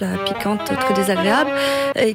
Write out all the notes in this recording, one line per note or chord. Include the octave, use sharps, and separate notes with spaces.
G3
A#3
G#3
E4
C#4
C4
E4
C#4
C4
C#4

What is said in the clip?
là piquantes très désagréables, et